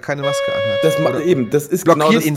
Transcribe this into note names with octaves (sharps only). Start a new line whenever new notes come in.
C#5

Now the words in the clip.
keine Maske anhat? Das macht eben, das ist genau das Ding.